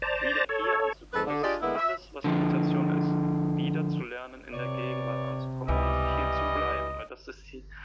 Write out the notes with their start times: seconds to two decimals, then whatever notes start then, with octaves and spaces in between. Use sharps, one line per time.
0.02 C5 D5 A5 A#5
0.49 A4 C#5
1.13 F2 G#2 D3 A4 B4
1.27 D3
1.43 D4 F4 G4 G#4 D5 D#5
1.61 D3 G#3 A#3 B3 E4
1.77 E5
2.24 D3 F3
4.53 C3 B4 C#5 D5
5.68 C#2 E3 G3 D#5